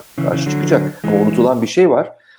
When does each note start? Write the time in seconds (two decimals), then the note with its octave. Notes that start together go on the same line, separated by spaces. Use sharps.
0.18 C#3 E3
0.32 C#3 E3
0.46 D3 F#3
1.04 E3 G#3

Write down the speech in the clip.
karşı çıkacak. Ama unutulan bir şey var.